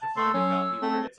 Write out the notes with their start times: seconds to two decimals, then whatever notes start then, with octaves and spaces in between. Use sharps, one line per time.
0.02 A5
0.17 A3 C6 E6
0.34 F#3 C#4
0.82 A3 C4